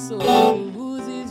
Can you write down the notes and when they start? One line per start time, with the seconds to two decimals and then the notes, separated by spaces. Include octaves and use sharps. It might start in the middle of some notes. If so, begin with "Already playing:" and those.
0.20 C#3
0.24 E3
0.27 B3
0.31 G3
0.34 A3